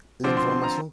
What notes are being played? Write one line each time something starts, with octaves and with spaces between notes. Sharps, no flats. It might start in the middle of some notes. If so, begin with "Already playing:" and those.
D3 F3 C4 D6
C6
C6
A#5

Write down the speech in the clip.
la información